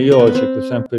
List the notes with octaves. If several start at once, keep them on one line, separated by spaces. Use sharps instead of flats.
A#4
B3
B4
C4